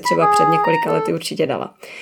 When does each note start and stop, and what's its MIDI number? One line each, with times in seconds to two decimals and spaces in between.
0.05 0.15 83
0.21 0.64 68
0.64 0.84 82
0.88 1.08 69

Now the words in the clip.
třeba před několika lety určitě dala.